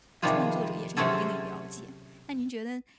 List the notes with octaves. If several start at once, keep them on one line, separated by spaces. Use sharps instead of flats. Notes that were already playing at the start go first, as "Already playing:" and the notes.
C3 D#3 F3 G3 F4 G#4
C3 F#3 C4 C#4 G#4 A4